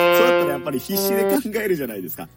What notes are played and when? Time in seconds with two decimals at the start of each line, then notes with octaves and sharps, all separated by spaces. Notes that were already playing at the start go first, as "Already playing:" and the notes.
Already playing: F3
0.93 G3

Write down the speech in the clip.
そうやったらやっぱり必死で考えるじゃないですか。